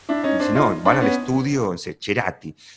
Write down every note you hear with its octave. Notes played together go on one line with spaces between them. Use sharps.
D4 E4
C#4 D#4
C4 D4
D#4 F4
C4 D4
B3 C#4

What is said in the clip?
dicen, no, van al estudio, Cherati,